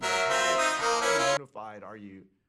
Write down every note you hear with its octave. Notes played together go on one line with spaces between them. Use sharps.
F#3 A#4 E5
C4 F4 E5
D#4 D#6
A#3
C#4 E4
C#4 F4